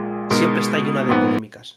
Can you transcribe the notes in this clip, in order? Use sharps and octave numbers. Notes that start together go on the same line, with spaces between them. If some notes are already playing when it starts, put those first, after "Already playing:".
Already playing: A#1 A#2 G#3
B2 G#3 D#4 A#4
A#1 G#2 F3 B3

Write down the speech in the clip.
siempre está llena de polémicas.